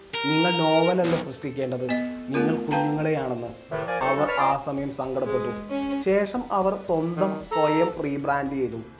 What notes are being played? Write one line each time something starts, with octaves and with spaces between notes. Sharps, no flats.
A#4
B1
B3 D#5
A3 B3 F4 A#4
B4 F5 G5 A5 A#5
A2 C3 D#3 E3
F3 A#4 D5 G#5
E2 F#3 D#4 A4 C5 C#6
F3 G3 C#4 D4 F#4 A4
B4 C#5 D5 A5 C#6 F6
C4 F4 D5 D#5 C6 D6
G#3
C#4
D#3
A4 A#5